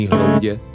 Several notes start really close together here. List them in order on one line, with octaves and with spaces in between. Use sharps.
A3 C#3 G#3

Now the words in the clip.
hroudě.